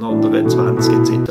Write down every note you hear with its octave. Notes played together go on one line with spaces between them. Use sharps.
A2 E3 D4
B2 A3 E4
B2 A3 E4 A4
B2